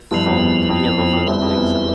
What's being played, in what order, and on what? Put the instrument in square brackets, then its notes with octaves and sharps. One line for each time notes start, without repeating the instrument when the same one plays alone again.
[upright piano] G1 G2 [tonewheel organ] F3 B3 E4
[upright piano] F2
E2
F2
F2
F2
F2
[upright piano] G1 G2 [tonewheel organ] C4 E4 B4 E5
[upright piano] F2
E2